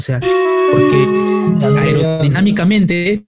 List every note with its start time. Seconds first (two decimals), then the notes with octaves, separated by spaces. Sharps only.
0.22 F4 F#4
0.45 E4
0.68 D4
0.91 G#3
1.61 G#4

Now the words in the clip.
sea, porque ah, aerodinámicamente